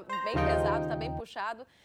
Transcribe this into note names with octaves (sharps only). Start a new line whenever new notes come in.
C5 A#5
D#2 C#3 F3 D#4 G5